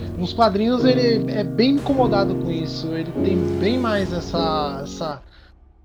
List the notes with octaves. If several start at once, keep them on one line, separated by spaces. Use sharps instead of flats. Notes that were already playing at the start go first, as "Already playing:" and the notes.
Already playing: F#2 D#3 A#3 F4
C3 D#3 A#3
C3 D#3 A#3 F4
F#2 F3 G#3 C#4
F#3 A#3 C#4 G#4 C5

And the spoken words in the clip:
Nos quadrinhos ele é bem incomodado com isso. Ele tem bem mais essa. essa